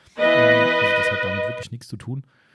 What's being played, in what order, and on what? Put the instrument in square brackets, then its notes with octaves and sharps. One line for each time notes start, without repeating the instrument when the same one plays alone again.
[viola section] E3 B3 B4 D#5